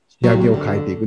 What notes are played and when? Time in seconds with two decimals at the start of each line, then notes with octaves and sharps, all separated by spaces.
0.24 F#3
0.34 C3
0.44 G3
0.54 D3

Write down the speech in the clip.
仕上げを変えていく。